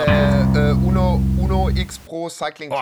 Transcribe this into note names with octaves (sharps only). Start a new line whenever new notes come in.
C2 F2 C3